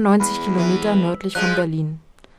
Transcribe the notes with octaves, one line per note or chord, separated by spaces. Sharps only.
E2 B5
E3
F3 G3 G#3 F#6